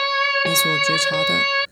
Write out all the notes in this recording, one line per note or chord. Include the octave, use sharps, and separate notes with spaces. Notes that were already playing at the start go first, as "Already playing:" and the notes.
Already playing: C#5
C#5
C#5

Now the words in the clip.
你所觉察的。